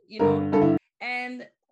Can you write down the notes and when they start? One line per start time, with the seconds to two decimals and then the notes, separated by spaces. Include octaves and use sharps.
0.19 G2 D3 A#4
0.52 G2 D3 A4
0.62 E4